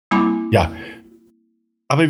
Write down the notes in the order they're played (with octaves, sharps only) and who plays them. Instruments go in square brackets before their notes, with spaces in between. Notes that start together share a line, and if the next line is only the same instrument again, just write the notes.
[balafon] G3 A#3 C4 E4 B5 D6